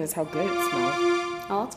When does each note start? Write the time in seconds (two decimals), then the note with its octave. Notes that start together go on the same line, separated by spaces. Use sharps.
0.21 F4 D6